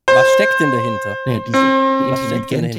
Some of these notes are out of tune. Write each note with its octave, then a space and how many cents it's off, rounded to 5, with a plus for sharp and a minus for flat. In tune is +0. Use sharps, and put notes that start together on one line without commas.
C5 +20
C4 +35